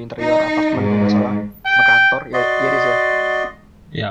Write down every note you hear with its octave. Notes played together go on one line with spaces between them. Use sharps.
D#4
G#2
G5
F#4 D5 D#5 C6